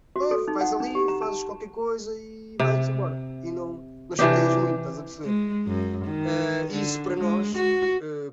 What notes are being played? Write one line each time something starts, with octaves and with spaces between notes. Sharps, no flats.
F#4
A4
D#4
F#5
D4
G4
A#5
A5
C3
C3 E3 D4 G4
G#3
F#2
D#3
D3
G#3
F#4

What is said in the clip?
leve, vais ali, fazes qualquer coisa e vais embora. E não, não chateias muito, estás a perceber? Uh, e isso para nós, uh,